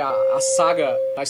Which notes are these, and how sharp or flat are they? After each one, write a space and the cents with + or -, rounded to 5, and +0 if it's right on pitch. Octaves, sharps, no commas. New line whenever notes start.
C5 +25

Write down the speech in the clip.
a, a saga das